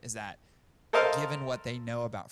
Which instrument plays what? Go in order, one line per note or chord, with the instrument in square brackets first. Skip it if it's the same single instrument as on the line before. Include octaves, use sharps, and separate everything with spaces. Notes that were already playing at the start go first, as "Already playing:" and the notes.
[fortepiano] A4 A#4 C5 D#5 F5